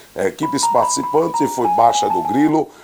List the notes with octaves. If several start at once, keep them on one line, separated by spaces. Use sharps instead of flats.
B5
A#5
B5
B5
A#5
G#5
G#5
G#5
A5
G#5